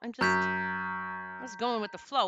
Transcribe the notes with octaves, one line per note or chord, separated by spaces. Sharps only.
F#2 A#5 G6 B6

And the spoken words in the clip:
I'm just, I was going with the flow.